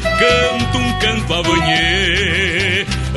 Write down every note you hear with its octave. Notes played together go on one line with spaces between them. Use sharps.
E5
F#4
E4
F#5